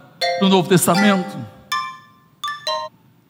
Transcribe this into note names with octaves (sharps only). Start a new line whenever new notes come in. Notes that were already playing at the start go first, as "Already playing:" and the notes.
C5 E5 F5 A#6
C5 G5 A5 F6 A6 B6
C6 D6 A6 D7
D6 A6
D#5 A#5 C6